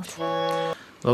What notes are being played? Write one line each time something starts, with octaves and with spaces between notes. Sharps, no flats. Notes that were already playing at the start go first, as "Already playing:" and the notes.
E3 C#5